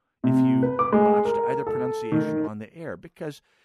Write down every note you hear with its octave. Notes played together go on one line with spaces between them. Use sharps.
C3
B4
D6
G#3
A#4
A4
D#3